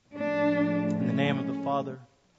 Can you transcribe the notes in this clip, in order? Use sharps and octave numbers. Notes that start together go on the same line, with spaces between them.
A2 F3 G#3 D4
C#4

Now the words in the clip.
In the name of the Father,